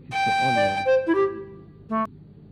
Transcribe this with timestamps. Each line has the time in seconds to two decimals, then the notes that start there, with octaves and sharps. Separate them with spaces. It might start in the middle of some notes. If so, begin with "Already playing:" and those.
0.13 G5
0.56 D5
0.86 C5
1.07 E4
1.15 G4
1.90 A3